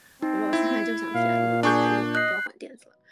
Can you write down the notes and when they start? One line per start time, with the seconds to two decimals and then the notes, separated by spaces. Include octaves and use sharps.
0.22 C4 D#4
0.53 E4 G#6
1.15 A#2 F5
1.63 D4 G#4 C#6 G6
2.15 D#5 F#6 C7